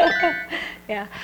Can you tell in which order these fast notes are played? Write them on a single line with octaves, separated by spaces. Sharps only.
G6 A6 B6 F#6 C#7